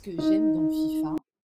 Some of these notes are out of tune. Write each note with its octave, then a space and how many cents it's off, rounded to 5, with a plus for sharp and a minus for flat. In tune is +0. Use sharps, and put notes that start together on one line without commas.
D#4 +10